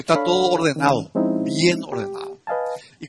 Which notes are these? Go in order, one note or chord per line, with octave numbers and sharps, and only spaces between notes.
D4 A4 C#5 F5 B5
D#3 C#4
F3 G#3 C4 C#4 D#4 E4
G4
B4 D#5 F5 G#5 A5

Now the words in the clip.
está todo ordenado, bien ordenado. Y